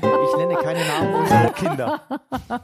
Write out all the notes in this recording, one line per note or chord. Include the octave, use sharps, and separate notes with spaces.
G4 C5
G3
A#2 G#5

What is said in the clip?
ich nenne keine Namen unserer Kinder.